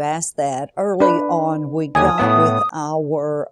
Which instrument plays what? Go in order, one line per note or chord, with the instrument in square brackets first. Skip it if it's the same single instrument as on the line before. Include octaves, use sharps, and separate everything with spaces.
[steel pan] D4 B4
[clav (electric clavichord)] D#2 D3 [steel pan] G#5 [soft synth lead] D#6
[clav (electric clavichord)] A2 B3 E5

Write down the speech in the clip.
asked that. Early on, we got with our